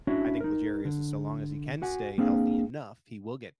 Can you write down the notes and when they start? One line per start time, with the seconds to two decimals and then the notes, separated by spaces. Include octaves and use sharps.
0.07 C#4 D4 E4 F#4 C#5
0.41 D#4 A#4
0.85 D3
1.82 F#4 F#5 G#5
2.18 A#3 C4 D4 G#4 F5